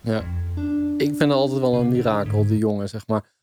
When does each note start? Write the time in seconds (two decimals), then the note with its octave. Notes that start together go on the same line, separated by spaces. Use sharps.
0.20 F2
0.57 D4
1.73 C3
1.95 D3
2.26 G#2